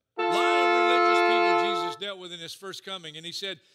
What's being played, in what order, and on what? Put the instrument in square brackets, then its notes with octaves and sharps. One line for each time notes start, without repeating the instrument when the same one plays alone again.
[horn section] F4 A4